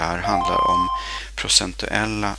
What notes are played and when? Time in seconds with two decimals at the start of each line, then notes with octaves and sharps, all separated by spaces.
0.24 F5
0.33 G5
0.41 C6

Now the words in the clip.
här handlar om procentuella